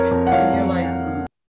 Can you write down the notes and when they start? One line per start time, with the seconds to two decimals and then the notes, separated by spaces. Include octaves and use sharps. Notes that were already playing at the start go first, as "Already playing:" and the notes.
Already playing: F2 A#4 C#5
0.11 F2
0.27 F#5
0.32 F2 C#5 F5
0.52 F2